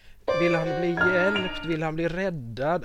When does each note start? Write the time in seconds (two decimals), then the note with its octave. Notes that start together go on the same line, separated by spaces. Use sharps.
0.28 C5 D5
0.66 F#4
0.97 D4 D#4 F6 G#6
1.35 D7 F7